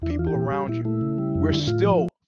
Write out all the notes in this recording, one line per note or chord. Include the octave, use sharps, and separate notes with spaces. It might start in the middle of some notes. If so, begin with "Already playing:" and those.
E2 E4
D4
E3 F4
G4
A#2
G3
A#2 E4
A3 E4
C#3
G3
F2
D3
A2 F4
F3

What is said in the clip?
people around you. We're still